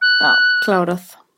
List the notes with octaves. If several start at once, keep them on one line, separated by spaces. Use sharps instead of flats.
F#6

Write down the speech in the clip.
Já, klárað.